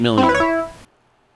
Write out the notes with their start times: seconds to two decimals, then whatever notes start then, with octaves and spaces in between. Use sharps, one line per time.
0.18 C4
0.23 E4
0.29 B4
0.34 C#5
0.40 E4